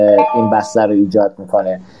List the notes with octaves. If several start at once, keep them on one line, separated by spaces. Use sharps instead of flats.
D#5
A5
D6